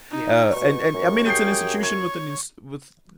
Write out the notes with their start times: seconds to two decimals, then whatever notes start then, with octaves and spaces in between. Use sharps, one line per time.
0.11 D#4
0.54 B2 C#6
0.94 F#2
1.26 G4 G#4 G5 G6 C7
1.83 C#5 C#6 G#6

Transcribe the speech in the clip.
Yeah, Uh, so- and and I mean it's an institution with an ins- with